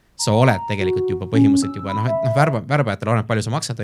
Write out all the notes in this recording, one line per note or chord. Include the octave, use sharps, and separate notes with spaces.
A#5
A#5
F#4
C#4
E6
B5
E5